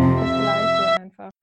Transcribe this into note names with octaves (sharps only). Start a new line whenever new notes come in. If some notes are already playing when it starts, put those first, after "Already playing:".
Already playing: F2 C3 F3
E5